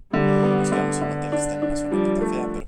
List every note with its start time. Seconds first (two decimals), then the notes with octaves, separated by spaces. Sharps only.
0.13 D3 G3
0.43 B3
0.72 D3
1.02 D3
1.32 D4
1.62 D4
1.91 F3 G3
2.21 A3